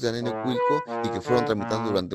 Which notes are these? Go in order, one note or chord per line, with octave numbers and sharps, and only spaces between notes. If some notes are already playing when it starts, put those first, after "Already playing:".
A2
B4
A#2
D3
A#2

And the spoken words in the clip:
de Anenecuilco y que fueron tramitando durante